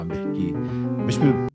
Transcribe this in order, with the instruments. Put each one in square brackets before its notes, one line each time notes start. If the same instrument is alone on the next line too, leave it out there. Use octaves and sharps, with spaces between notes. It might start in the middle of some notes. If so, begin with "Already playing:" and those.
Already playing: [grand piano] G4
G3
D3
D3
B2
B2
C4
G#3
B2
G4
B2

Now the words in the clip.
عم بيحكي مش بال